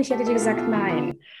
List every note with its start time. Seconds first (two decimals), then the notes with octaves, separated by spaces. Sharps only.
0.10 A3 G4
0.26 E4 A4
0.35 F4
0.41 B2 G4
0.57 B2 F4
0.73 E3
0.89 B3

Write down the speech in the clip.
Ich hätte dir gesagt, nein,